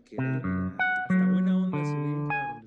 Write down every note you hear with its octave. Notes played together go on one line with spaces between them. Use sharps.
C3
F#2
F#5
F#3
D3
G#5